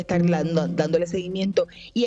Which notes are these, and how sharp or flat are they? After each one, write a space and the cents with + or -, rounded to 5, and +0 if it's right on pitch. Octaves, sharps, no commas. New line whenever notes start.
F3 -25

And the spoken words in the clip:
estar dándole seguimiento. Y